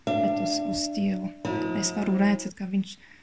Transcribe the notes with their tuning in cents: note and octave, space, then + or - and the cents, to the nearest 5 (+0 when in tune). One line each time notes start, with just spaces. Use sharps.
D4 +15 E5 +45
F3 +45 E4 -45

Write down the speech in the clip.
bet uz, uz Dievu. Es varu redzēt, ka viņš